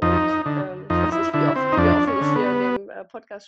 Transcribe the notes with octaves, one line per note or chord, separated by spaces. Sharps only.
F2 D#4
D3
F2 D#4
E4
D3 E4
C4
D#4
F2 D4
C#4
D3
B3